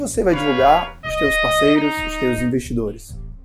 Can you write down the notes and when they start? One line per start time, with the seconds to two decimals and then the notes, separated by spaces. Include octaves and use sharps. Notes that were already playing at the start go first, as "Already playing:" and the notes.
0.31 G3 A#3 B4 C#5 F5 B5
1.04 D#5
1.75 D#4